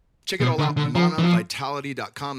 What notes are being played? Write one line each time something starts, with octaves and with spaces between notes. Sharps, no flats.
B2
D3
D3
F3
E3
F3